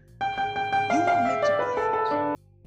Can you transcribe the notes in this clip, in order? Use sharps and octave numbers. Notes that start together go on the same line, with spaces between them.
G5
G5
G5
G5
F5
F5
E5
D5
B4
A4
A4
D4